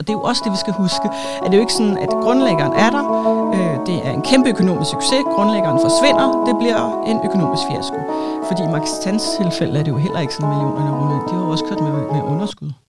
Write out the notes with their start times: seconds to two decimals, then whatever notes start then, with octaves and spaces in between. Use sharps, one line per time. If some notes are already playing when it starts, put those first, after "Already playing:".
0.08 C#4
0.25 B4
0.41 E5
0.58 B4
0.75 E5
0.92 C#4
1.08 C#4
1.24 C#5
1.41 F#4
1.58 F#3
1.75 F#4
1.92 F#3
2.08 A3
2.25 A3
2.41 E4
2.58 E4
2.75 A3
2.92 B4
3.08 A3
3.25 A3
3.42 D#4
3.58 C#5
3.75 D#4
3.92 D#4
4.09 F#4
4.25 C#4
4.42 A4
4.58 A4
4.75 C#4
4.92 C#4
5.09 B4
5.26 E4
5.43 B4
5.59 E4
5.75 E4
5.92 E4
6.08 G#3
6.26 B3
6.42 G#3
6.59 B4
6.75 G#3
6.92 F#4
7.09 C#4
7.25 F#4
7.42 C#4
7.59 F#4
7.76 F#4
7.92 A4
8.08 D#4
8.26 D#4
8.42 E5
8.59 A4
8.76 D#4
8.92 D#4
9.09 B4
9.26 E4
9.43 D#5
9.59 D#5
9.76 D#5
9.93 B4
10.09 A4
10.26 A4
10.42 G#3
10.59 D#4
10.76 D#4
10.93 B3
11.09 A4
11.26 D#4
11.43 D#4
11.59 A4
11.76 D#4
11.93 C#5
12.09 G#4
12.26 C#4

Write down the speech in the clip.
Og det er jo også det, vi skal huske, at det er jo ikke sådan, at grundlæggeren er der, øh, det er en kæmpe økonomisk succes, grundlæggeren forsvinder, det bliver en økonomisk fiasko. Fordi i Max Tans tilfælde er det jo heller ikke sådan, at millionerne er rullet ind. De har jo også kørt med, med underskud.